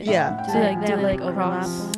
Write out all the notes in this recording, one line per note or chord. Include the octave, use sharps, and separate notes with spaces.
A2 E5
F#5
A2
G5
A5
F3 G#5
F3
C3
C3
F3
F3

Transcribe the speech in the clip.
Yeah, Do So, they, like, they do have they, like, like, overlap cross, ones?